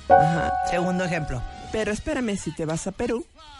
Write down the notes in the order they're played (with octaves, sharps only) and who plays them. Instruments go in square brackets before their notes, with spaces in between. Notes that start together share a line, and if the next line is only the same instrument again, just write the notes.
[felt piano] C#5 F#5 G5